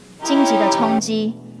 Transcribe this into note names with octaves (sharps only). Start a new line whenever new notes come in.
C#4 D#4 E4 G4 A#4